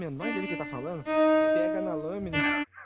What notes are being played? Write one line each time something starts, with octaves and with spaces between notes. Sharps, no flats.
D4
D#4
D4